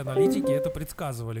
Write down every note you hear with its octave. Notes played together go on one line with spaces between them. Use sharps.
D5
G4
C4
C#4
C5